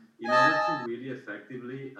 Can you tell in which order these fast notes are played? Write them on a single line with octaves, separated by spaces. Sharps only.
G#5 D#5 A5 E6